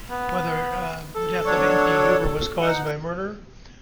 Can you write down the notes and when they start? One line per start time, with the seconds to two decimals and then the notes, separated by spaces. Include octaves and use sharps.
0.11 B3
1.16 A4
1.45 F#3 D4 C#5
2.61 D#4 F#5